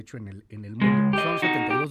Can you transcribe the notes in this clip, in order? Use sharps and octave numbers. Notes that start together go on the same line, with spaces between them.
C#2 G#3
G4 D#5
D#4 F#4
G4